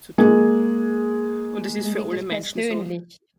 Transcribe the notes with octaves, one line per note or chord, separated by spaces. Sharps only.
G#3 A#3 G#4